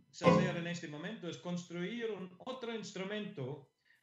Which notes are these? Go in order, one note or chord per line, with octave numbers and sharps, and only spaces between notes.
D3 F3 G#3 C4 C#4 B4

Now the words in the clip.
hacer en este momento es construir un otro instrumento